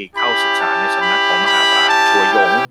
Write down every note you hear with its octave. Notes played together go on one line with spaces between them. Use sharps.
C#4 E4 G4 B5
A5
B5
B5
A5
G5